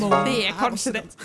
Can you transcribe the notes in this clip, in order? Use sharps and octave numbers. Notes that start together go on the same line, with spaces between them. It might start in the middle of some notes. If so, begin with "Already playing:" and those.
G#4 C#5 F5 A#5 C#6 D#6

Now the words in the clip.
Moaning. Det er kanskje det.